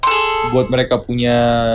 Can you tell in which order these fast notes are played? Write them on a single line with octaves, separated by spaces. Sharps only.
C6 A4 G#4